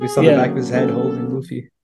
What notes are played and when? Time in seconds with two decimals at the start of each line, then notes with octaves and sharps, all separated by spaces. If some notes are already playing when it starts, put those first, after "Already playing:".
Already playing: G#4
0.17 D3 F#3 A#3 C#4
0.72 D3 F#3 A#3 C#4 A4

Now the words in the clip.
We saw yeah. the back of his head holding Luffy.